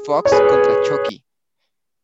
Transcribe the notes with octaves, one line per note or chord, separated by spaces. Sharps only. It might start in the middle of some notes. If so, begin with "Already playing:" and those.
Already playing: G#4
C#5
G#4 B4